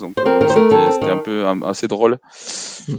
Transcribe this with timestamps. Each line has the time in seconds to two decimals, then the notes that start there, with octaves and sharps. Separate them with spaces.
0.17 C5
0.26 C4 A#4
0.41 D#3 A#4
0.50 C5
0.56 A3 A#4
0.71 D#3 A4
0.86 C4
1.02 D#3